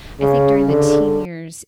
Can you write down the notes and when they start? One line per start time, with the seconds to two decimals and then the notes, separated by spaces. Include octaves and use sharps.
0.21 C#3
0.68 D3